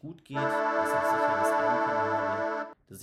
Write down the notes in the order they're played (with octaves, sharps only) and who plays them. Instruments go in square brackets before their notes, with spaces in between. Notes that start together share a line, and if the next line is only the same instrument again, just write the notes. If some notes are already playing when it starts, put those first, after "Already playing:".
[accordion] A3 D4 E4 A4